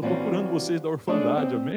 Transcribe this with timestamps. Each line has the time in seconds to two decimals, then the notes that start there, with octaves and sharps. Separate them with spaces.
0.02 E3 G3 A#3 C4 C#4 F#4
1.07 G#3 A3 C#4 D4 G#4 D5
1.37 C4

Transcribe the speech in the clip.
estou curando vocês da orfandade, amém,